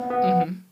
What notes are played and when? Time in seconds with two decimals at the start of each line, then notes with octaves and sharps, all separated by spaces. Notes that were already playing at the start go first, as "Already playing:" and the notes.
Already playing: B3
0.11 B3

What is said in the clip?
Mhm.